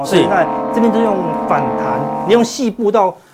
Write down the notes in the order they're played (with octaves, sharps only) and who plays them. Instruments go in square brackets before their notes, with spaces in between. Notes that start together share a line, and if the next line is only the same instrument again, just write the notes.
[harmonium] D3 A3 A#3 C4 D#4